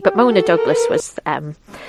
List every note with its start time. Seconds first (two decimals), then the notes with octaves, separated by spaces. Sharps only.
0.01 G4
0.15 F#4
0.30 A4
0.58 A#4
0.67 B4
0.77 A#4